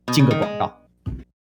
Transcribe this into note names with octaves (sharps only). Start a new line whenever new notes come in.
B2
C#3
D#3
G#3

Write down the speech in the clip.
进个广告。